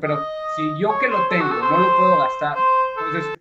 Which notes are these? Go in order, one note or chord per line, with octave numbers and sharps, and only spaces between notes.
D#5
C#5
C5
A4
F#4
A4
C5
C5
C5
A4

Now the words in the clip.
Pero si yo que lo tengo no lo puedo gastar, entonces